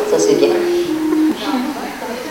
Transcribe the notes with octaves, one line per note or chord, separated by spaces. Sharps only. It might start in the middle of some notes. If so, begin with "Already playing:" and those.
Already playing: G#4
F4
D#4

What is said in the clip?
Ça, c'est bien.